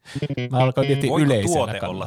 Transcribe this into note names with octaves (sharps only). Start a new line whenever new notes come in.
C#3
D3
C#3
B2
C3
C#3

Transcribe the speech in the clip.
Mä alkoin miettiä Voiko yleisenä tuote kannalta.